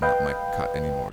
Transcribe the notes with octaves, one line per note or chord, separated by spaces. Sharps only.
B4 D#5 F5 G5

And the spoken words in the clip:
not my cut anymore.